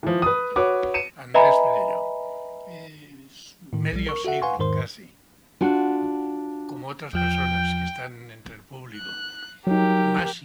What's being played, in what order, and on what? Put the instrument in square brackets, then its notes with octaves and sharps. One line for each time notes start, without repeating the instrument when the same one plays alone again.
[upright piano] E3 F3
B4 D#6
F#4 B4 C#5 D6
C#7 D#7 E7
[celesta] B4 D#5 E5 G#5 A#5 B5
[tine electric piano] A2 D#3
B1 G3
A#4 C#6
F#4 A4 E5 F#5
B4 F5 F#5 G#5 C6 C#6
E2 G#2 D#3 A#4 C5 C6
[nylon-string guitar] D4 F4 F#4
[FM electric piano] E2 F3 G6 [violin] G5
[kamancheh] F#6
[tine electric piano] F#3 D#4 [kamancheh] G4 A#4